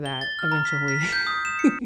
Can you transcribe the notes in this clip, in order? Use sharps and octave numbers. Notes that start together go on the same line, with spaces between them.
G7
A6
F6
A#5
B6
B6
C7
G6
D#6
E7
C#7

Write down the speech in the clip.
that eventually.